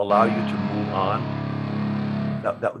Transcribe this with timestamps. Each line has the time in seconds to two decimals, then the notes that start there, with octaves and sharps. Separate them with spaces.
0.10 C#2 G#2